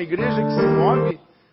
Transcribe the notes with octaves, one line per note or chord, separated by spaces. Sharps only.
D3 A3 D4
D#3 G3 A#3
A4 C5